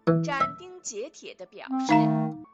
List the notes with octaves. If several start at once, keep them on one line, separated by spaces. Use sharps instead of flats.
E3
E5
C4
D#3 A3 D#4 F5 A#5